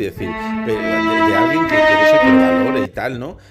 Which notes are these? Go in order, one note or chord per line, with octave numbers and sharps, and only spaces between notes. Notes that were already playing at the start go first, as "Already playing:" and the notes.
A3
E4
D#4
C4